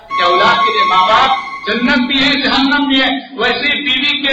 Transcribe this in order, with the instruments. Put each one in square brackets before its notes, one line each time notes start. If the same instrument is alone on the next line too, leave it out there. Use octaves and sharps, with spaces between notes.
[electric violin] C#6 C7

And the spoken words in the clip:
कि औलाद के लिए माँ बाप जन्नत भी है, जहन्नम भी है। वैसे बीवी के